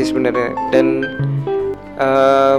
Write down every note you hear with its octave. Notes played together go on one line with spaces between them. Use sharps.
D#4
C#6
A5
E4
G6
C#3
G4